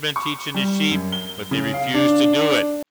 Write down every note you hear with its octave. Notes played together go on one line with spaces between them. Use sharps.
C#6
G3
F#2
G7
C#3
F5
D4
D4